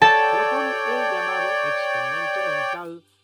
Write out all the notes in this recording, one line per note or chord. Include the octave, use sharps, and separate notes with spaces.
A4 C#5 D5 G5 A5